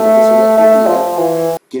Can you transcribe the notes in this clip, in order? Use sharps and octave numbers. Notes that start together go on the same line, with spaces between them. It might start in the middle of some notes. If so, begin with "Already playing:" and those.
Already playing: A3
A3
F3
E3